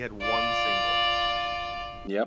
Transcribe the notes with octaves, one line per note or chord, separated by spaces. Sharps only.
F4 D5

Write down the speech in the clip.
had one single, Yep.